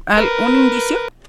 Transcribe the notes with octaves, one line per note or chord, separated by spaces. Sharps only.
A#4 B4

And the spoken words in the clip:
un indicio